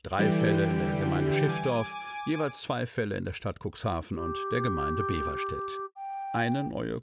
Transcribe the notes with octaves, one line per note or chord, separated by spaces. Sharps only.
D3 E3 G3 G4 G5
G#5 D6
G4
G5